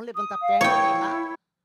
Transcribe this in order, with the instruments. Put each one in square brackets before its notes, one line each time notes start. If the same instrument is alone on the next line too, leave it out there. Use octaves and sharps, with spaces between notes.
[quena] D#6
F5
[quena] E4 [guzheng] C#5 G5